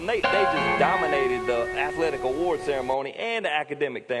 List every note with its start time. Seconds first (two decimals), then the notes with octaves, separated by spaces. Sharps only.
0.24 C#5 F5 G5 C6 F#6
0.56 F3 A3 G#4 C#5 G5
0.81 F#4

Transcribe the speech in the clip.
them, they, they just dominated the athletic award ceremony and the academic thing.